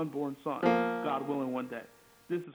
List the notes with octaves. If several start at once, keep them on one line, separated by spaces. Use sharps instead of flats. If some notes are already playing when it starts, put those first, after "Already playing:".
F3 A#3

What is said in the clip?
unborn son. God willing, one day. This is